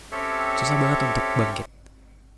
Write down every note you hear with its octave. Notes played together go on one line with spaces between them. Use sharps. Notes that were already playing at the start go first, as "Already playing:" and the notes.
C4 C#4 G4 A4 C#5 E5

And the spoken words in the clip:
Susah banget untuk bangkit.